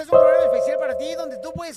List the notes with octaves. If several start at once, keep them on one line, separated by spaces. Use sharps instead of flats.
C5 C#5 D#5 E5